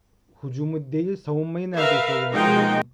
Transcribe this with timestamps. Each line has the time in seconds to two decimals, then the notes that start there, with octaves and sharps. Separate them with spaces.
1.77 A#4 B4 E5 F5
2.34 F3 G#3 A#3 D#4 F#4 G5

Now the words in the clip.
hücumu değil savunmayı neredeyse o yönetiyor yani.